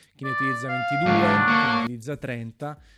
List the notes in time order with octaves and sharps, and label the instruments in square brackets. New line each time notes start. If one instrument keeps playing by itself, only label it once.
[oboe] D5
F5
[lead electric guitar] G#2 D3 [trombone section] F#3 A3 D4
[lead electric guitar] A#3 [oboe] C#6